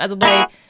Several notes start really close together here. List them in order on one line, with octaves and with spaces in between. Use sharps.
A#3 E4 G#4 F#4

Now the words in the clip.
Also bei